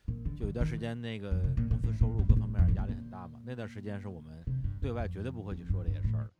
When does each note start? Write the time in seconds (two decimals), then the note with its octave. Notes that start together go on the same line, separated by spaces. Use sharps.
0.08 A#2
0.26 D3
0.43 D3
0.61 D#3
1.31 F2
1.44 C3
1.57 A#2
1.71 A#2
1.84 A2
2.01 A#2
2.19 G2
2.29 A#2
2.37 A2
2.59 F2
2.68 G2
2.79 A2
2.89 A#2
4.47 C3
4.64 G2
4.82 G2
5.00 F2
5.52 F2
5.70 G2
5.88 G2
6.04 A2